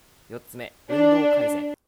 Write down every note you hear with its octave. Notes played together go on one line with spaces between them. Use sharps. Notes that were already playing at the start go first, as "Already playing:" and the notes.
D4